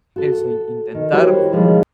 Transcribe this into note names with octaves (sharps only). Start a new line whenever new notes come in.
F#4 A4
D#3
E4 F#4 G4 A#4 C5 C#5
B2 D#3 F3 G3 G#3